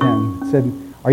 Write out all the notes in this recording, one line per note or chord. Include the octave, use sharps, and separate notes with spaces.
C#4 C#6
C#4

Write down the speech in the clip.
him, said, Are